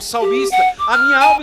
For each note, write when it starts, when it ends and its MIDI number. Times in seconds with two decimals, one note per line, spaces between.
0.21 0.48 67
0.51 0.68 78
0.79 0.90 86
0.92 1.18 89
1.20 1.35 80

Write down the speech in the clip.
salmista, a minha alma